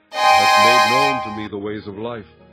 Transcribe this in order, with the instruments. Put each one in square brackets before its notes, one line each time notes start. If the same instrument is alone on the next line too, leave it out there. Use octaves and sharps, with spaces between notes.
[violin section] D#5 G5 G#5 C6